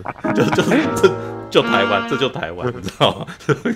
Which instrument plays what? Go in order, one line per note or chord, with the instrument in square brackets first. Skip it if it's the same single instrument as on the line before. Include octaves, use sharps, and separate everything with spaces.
[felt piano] G#3 D#4
A1 A#3 E6
[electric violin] A#3 [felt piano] F4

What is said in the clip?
就就是这就台湾，这就台湾，你知道吗？